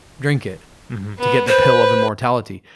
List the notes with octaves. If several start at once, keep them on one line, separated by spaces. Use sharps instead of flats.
B3
B4 C5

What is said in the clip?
drink it mm-hmm. to get the pill of immortality.